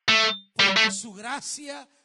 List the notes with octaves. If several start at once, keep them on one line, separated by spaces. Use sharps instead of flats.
A3
G3
A3